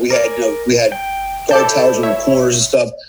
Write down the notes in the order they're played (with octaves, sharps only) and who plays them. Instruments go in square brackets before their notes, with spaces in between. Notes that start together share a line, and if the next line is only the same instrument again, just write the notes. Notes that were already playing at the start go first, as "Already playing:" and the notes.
[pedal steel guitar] A#4 D5 G#5
G5
[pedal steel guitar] E4 A5 [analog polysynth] A4 D5 G6
[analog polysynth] C#5 E5